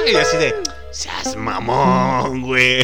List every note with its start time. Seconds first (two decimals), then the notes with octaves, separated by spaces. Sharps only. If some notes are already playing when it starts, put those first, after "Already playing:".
0.14 A4 B4 D#5 F5 E6 G#6
1.26 C4
1.84 F#3